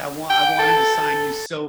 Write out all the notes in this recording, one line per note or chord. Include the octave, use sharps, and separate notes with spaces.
G5
A4
A4